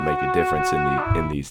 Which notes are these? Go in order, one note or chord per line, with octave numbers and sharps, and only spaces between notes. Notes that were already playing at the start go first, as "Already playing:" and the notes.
Already playing: F#4
D4
E4